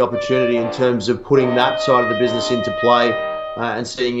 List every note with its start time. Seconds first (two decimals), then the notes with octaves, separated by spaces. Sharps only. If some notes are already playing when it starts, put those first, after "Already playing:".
0.12 D5
0.53 G2 D3 F3
1.37 C3 G3 A#3 D4 D#5
2.21 F2 C3 G3 D4
3.04 D#2 D#3 G3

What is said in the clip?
opportunity in terms of putting that side of the business into play uh, and seeing